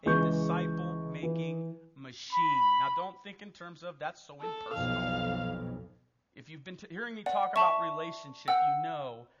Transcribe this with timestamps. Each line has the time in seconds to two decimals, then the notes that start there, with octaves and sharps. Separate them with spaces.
0.05 C#2 E3 G#3 C#6 G6
1.23 E3
2.33 B5
4.41 A4
4.74 B1 F2 F5
7.26 D5 F#5
7.56 E5 A5 C#6
8.48 F#5 G5 E6